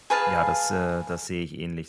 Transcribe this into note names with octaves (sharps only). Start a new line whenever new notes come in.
G#4 B4 F5 A5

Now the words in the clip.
Ja, das, äh, das sehe ich ähnlich.